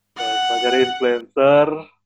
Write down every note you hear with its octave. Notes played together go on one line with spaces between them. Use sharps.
F#5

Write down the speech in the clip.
Ya, kalau cari influencer,